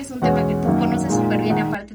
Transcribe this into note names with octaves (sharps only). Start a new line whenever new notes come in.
E2 B2 G#3 C#4 F#5
F#2 D#3 A#3
A#2 G#3 D#4
D#3 G#3 D#4 F#5